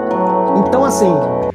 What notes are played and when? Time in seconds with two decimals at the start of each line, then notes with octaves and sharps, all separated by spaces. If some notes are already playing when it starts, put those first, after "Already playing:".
Already playing: A2 A3 B3 F#4
0.11 F#3
0.29 A3
0.48 C#4
0.66 F#3
0.84 F#3
1.03 A3
1.22 B2